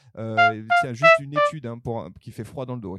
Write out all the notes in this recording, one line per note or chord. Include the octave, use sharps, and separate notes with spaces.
F5
F5
E5
D5